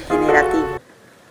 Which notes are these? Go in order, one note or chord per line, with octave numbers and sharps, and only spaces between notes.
F4 G#4
F#4 A4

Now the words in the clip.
generativo,